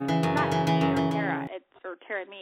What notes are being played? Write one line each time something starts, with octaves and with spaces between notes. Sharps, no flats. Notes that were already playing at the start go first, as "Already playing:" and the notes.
Already playing: C#3 F3
E3
F#2
C#3
E3
E3
F#2
E3
E3